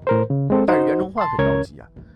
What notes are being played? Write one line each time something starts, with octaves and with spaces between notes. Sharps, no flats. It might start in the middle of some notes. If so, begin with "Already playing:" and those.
A2 A#4 C5
C#3
G#3 C4 A4
D#4 F#4 C5
A5 C6
C#2 C#4 A#4 C#5 G#6